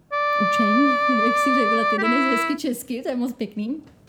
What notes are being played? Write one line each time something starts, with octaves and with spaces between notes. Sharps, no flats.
D5
G4
E4